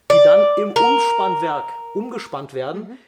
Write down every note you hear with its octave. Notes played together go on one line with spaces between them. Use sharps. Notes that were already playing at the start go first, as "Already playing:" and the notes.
D5
A#4